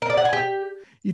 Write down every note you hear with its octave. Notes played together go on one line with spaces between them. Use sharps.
A#4
D5
F#5
G#5
G4